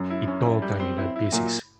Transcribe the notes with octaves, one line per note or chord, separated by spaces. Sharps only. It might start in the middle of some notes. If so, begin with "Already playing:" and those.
Already playing: F#2
E4
C#4
E4
G3
C4
E4
E4
A#2 F#3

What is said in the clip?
y todo termina en Pisces